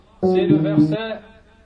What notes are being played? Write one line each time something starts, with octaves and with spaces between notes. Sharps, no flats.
F#3
F3
D#3
D#3